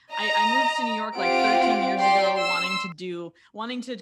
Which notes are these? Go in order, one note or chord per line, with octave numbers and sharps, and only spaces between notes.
D#5 A#5
C4 F4 G4 F#5 D7
G4 D5 G5 C6
C6 E6